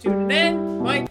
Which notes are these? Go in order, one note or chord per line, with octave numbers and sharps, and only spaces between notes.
G3
E4
B2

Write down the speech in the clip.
tuning in. Mike,